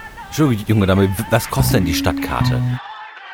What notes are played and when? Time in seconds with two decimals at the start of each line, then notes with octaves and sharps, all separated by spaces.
1.59 B1
1.71 C#4
2.40 B2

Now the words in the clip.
Entschuldigung, junge Dame, was kostet denn die Stadtkarte?